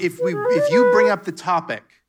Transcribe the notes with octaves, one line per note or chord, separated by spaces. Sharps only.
B4
G#4
B4
D5
B4